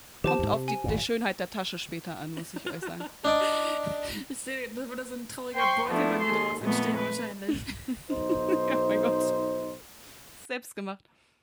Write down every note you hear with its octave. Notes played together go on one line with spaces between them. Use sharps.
D#3 F3 G4 C5 A5
D2 G#2
C3
G#5
G#1 F2 A#2
D4 D#4 D5
C5 G5 C6 C#6 G6
F3 A3 B3 D4 E4
D#2 G#4 A4 C6
F2 A#2 G#3 A3 B3
B4
B1 D#4 C5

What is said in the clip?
Kommt auf die, die Schönheit der Tasche später an, muss ich euch sagen. ich sehe, da würde so ein trauriger Beutel bei mir draus entstehen wahrscheinlich. ja, mein Gott. Selbst gemacht.